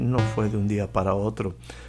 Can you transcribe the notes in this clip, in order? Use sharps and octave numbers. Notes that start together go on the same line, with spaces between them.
A2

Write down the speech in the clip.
no fue de un día para otro.